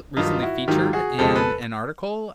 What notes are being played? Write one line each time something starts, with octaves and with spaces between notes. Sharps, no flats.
G2 D#3 F#3 D#4 F4
E4 F#4
G#2 D#3 F#3 F4 G4
F#4 G#4
F2 C#3 F3 G#3 G4 A4
A4 B4